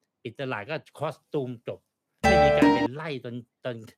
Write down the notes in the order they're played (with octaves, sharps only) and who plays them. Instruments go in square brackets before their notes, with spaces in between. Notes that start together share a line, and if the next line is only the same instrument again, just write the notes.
[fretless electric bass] D2 [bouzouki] D3 E5 G5
[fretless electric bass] D4 [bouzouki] A#4